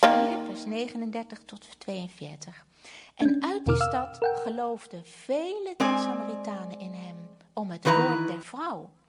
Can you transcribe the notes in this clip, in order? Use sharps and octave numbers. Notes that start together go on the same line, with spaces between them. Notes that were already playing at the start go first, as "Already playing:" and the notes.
D#3 A#3
C#4 D4
E2 B2 D3 A#4 D6 F6
F5 E6 F6
A#4 F#5 G5
G#3 C4 D5 G#5
D#3 E3 B4 D5 A#5